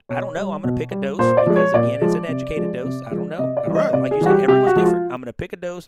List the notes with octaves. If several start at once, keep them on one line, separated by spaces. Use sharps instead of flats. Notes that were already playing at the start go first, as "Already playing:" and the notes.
B2 C#5
G3
B2
G3
A#2 C5
D5
F3 G#3
C#5
A#2 D5
F3 G#3
C3
F3 G#3
C3
F3 G#3
C3 D#5
D5
E3 G3
D#5
C3 D5
G#4
E3 G3 F#4
G4
C3 G4
F#4
F3 G#3
F4